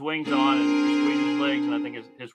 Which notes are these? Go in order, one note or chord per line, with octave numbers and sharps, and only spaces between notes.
C4 D4 G#4 A#4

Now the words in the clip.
wings on, and you squeeze his legs, and I think his, his